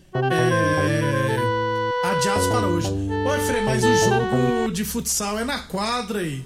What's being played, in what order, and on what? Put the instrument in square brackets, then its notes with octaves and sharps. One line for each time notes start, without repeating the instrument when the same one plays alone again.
[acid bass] C3 [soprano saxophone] F#4
[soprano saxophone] G4
F#4
[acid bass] B2
[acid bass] A2 [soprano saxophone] C5
[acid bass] G2
G2
[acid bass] A2 [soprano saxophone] D5
[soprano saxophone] B4
C5
A4
B4
[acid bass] F#2
A2
G2
A2
G2
[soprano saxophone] A4
[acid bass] C3
B2
[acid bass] A2 [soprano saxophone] A4
[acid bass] A2
[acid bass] B2 [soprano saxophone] G4
[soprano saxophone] F#4
[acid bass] C3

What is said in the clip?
é, adiados para hoje. Oi, Frei, mas o jogo de futsal é na quadra aí.